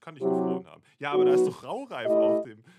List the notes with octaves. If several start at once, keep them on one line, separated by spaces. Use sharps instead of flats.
C3 F#3 C4 E4 G4
F#3 B3 D#4 F#4
A3 E4 G4 D#5